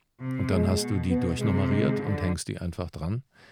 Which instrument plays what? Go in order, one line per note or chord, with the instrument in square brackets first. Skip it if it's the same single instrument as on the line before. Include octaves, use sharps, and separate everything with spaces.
[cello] C3
[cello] B2 [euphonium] G#3
[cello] B2
[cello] B2 [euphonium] B3
[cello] C3 [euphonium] G#3
[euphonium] G#3
[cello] D3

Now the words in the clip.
Und dann hast du die durchnummeriert und hängst die einfach dran